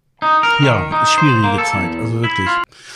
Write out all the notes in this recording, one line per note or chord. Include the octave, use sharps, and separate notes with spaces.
D#4
A#4
D#3
D#4
C5
A#3
A4
E2
E4
F4